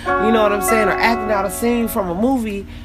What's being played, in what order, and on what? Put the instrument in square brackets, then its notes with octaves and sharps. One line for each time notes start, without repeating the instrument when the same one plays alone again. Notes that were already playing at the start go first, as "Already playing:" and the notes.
[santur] C#4 C#5 F#5 [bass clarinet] F#4
[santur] E5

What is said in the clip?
you know what I'm saying, or acting out a scene from a movie,